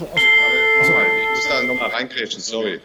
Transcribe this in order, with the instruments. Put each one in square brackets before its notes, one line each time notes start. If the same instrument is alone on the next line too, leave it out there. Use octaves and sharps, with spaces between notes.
[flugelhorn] A4 [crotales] C7 G7